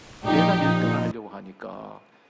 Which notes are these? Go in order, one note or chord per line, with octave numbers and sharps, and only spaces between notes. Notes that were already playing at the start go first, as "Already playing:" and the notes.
A#2 F3 D#4 G4
A#2 F3 D#4